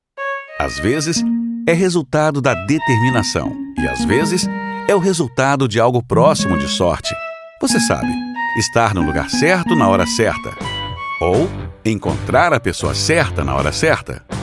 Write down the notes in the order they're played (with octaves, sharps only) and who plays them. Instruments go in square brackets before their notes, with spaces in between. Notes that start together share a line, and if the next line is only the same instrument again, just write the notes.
[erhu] C#5
D#5
[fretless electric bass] A#3
[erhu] E5
A#5
[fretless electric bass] B3
C#4
[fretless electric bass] B3 [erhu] G#5
[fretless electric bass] A#3
[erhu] A#4
[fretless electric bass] G#3
[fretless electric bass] G3 [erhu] A#4
[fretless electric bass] E3
G3
[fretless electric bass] G#3 [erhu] C#5
[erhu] E5
[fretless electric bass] A#3 [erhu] G#5
[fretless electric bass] B3 [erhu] G#5
[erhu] A#5
[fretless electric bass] C#4 [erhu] G5
[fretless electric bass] B3 [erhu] G#5
[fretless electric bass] A#3 [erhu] A#5
[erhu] B5
C#6
B5
C#6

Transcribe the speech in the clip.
Às vezes, é resultado da determinação, e às vezes, é o resultado de algo próximo de sorte. Você sabe, estar no lugar certo na hora certa. Ou encontrar a pessoa certa na hora certa.